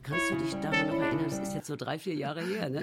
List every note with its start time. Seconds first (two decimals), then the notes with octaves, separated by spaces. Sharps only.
0.12 E4 C#5
0.32 C#3
0.52 G3
0.72 C#4 A4
0.91 E4
1.01 D4
1.11 C#3
1.32 G3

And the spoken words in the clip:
Kannst du dich daran noch erinnern? Das ist jetzt so drei, vier Jahre her, ne?